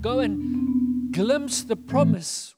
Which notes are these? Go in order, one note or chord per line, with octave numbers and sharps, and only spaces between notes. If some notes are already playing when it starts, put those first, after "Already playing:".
Already playing: E2 B2 G#3
D4
C#4
B3
C4
B3
A2 E3 A3 C4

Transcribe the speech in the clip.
go and glimpse the promise